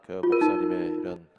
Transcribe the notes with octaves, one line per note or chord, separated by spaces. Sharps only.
F4
A#4
D#4